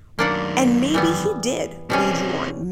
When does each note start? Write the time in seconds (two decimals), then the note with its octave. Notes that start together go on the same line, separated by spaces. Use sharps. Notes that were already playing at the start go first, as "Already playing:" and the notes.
0.19 F#2 D#3 A#3 D4 F#5
0.94 E3 G3 B3
1.90 B2 G3 C4 C#4 G#4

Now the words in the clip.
And maybe he did lead you on.